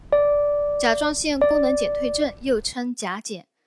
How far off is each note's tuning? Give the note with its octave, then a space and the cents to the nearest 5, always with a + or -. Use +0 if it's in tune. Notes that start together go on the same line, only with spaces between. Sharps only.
D5 -10
D5 -5